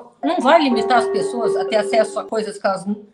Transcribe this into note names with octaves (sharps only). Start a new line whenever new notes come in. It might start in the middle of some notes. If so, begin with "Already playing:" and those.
D4 F5
A#5
D4
G5
G4
F5
G4 E5
D4
G4
C5
D4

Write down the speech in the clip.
não vai limitar as pessoas a ter acesso a coisas que elas